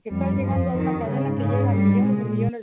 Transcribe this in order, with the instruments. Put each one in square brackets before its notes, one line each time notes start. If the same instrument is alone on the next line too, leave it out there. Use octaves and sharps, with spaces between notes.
[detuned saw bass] F2 [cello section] G3
[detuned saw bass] G2
[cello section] F3
[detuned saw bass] F2
[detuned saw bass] F2 [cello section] D#3
[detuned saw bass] G2
[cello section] C#3
[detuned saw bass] G#2
[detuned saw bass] G#2 [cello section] C#3
[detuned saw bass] G#2
[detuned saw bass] G2 [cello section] G3
[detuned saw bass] G#2
[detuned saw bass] A#2 [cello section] G#3
[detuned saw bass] C3
A#2